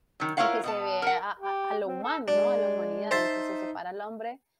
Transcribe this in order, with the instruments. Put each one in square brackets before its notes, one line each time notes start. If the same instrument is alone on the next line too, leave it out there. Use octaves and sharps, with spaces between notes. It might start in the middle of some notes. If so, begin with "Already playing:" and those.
[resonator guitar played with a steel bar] D#3 F#3
E4 F4 A#4 C#5 F5 F#5
B2 B3 A5
A#4 F#5
[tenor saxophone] G4
C4
A4
[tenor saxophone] G#3 [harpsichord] D4
[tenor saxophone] D#4 [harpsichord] C5 E5 A5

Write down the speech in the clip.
en que se ve a, a, lo humano, ¿no? A la humanidad, en que se separa el hombre